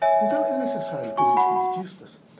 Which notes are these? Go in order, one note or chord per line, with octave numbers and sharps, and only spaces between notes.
C#5 E5 G#5
C#5
C#5
C#5
F#4 G#5 C#6
F#5 B5
F#4
F#5 B5